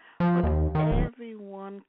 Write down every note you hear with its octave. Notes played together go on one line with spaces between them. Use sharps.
F3
D#2
D#3
D1